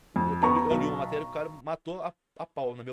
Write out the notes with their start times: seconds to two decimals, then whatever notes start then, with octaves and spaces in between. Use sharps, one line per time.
0.16 F2
0.43 B3 A#5 C#6
0.70 B1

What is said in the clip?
Eu, eu, eu li uma matéria que o cara matou a, a pau, na minha